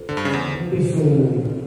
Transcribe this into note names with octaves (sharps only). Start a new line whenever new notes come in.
D3
G2
C#3
E2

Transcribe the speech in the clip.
Ele não pensou,